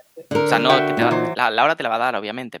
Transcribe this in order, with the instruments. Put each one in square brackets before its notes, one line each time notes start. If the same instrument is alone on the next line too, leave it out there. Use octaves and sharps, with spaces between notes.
[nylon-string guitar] D3 A#4
[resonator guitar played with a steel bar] F#4 E5 G5
[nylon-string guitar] A#2 D#4
[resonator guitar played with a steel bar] E3 F#3 C5